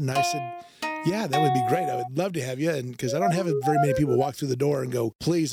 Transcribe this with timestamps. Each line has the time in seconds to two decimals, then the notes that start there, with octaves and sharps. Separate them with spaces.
0.15 F4
0.82 D#4
1.33 F#4
3.06 C#5
3.20 F5
3.33 F4
3.48 G#4
3.62 G5
3.74 F5
3.86 C5
4.06 A4
4.17 F#5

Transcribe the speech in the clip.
And I said yeah, that would be great. I would love to have you. And because I don't have very many people walk through the door and go, please,